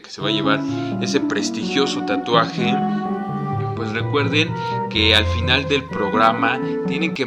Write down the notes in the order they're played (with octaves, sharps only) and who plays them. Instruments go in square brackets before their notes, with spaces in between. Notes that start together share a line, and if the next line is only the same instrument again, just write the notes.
[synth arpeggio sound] D3 [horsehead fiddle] E4
[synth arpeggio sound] C#4
[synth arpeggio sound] A#2 [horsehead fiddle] F4
[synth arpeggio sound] G3
[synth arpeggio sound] D4 [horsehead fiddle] E4
[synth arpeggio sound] A#3
[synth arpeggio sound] F#3 [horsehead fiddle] F#4
[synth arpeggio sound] D4
C#4
E3
[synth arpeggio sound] G#3 [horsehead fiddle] F#4
[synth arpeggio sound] G#3
[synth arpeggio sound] G3 [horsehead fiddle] G4
[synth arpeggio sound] D3
A2
A2
[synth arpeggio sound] A#2 [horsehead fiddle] B4
[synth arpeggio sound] F3
[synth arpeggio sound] B2 [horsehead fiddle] A#4
[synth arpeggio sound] G3
[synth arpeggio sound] F2 [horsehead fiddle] C5
[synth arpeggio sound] F2
D#3
D#3
[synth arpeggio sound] F#3 [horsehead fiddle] B4
[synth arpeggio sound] B3
[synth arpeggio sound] C#4 [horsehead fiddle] A4
[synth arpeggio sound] E3
F#3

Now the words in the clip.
que se va a llevar ese prestigioso tatuaje, pues recuerden que al final del programa tienen que